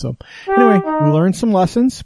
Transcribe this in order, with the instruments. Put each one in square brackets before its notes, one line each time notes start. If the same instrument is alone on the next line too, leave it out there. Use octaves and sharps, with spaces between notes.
[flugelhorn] G4
D#4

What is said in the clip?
So anyway, we learned some lessons.